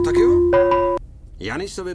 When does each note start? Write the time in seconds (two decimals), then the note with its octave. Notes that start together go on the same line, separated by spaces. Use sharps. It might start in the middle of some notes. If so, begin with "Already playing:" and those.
Already playing: F4
0.17 F4
0.53 C#5 B5
0.71 B5